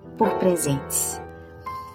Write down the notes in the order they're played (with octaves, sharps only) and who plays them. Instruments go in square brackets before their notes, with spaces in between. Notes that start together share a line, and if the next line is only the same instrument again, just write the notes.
[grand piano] E4 F#4 A4 A#4 C5 C#5